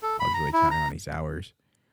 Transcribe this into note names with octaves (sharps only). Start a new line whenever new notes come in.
A4
B5
A#5
E4
A#5